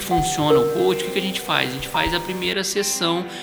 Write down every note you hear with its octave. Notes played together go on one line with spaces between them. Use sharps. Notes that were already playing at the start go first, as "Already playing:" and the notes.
F#5
A#4
A#5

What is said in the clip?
funciona o coach, o que, que a gente faz? A gente faz a primeira sessão